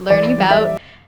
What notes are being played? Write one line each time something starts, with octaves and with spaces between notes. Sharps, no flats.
E3 D5
G3
E5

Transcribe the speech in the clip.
learning about,